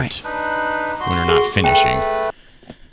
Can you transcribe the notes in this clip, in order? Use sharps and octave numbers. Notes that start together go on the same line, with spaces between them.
D4 D#4 B4
F#4 C6
G#4
A3 B4 G5